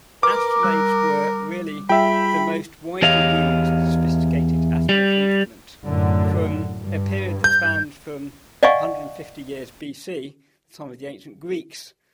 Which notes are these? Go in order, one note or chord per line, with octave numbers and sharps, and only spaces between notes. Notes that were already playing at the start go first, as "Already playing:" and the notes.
A#4 B4 D6 F6
G3 E6 F#6
G3 F4 G#4 E5 G5 B5
E2 G4 C#5 D#5 F5
G3
F#2 A2 D3
G2
G6
D5 D#5 F5 F#5 G#5 C#6